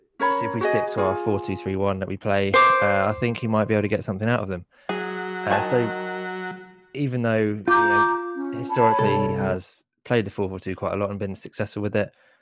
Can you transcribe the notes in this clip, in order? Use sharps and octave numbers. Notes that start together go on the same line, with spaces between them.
C#4 A#4 C#5 B5
F#4 G#4 D#5
F4 G#4
C5 D6
F#3 G#4
D#3 G#5 A5
F4 A#5 D6 G6
C#4
C#5 A5 B5
C2 A4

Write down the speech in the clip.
if we stick to our four two three one that we play, uh, I think he might be able to get something out of them. Uh, so even though you know historically he has played the 4-4-2 quite a lot and been successful with it.